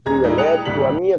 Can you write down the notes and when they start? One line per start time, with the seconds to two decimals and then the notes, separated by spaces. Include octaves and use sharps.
0.06 D#1 G#4 A#5 G#6
0.24 A2 G3 D#4
0.38 G5 A5 D#6 F#6 C#7 F7
0.65 G#1 D2 G3 B6 F#7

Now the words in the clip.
trio elétrico, a minha